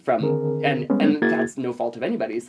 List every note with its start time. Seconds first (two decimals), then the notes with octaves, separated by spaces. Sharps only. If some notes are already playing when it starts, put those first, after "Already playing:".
0.20 D3 D#3 C4 G#4 A#4
0.90 G3 G#3 B3 C#4
1.22 A#3 E4 F#4 G#4 G#6 A6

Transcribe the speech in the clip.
from and and that's no fault of anybody's.